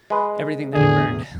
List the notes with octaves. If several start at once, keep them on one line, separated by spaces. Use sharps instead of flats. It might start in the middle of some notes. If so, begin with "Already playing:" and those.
G#3 B4
E2 A2 D3 E3 G#4